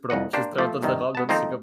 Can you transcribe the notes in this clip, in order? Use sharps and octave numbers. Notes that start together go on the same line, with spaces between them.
C2 F2 D#5 F#5
A#3 D4 G4 C5
F3 A3
G2 C3 D#3
B3 A5
D#3 F3 A#3 C4 D#4 A4